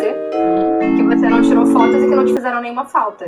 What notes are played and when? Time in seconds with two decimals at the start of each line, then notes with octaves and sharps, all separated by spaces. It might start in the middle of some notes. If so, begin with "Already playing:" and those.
Already playing: D#4 G4 A#4 D#5
0.32 E4 A4 C5 D#5 F#5
0.80 F#3 A3 C#4 E4
1.29 A#3 C#4 E4 A4 C#5
1.77 A3 D4 F#4 B4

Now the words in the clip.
você. Uhum. que você não tirou fotos e que não te fizeram nenhuma falta.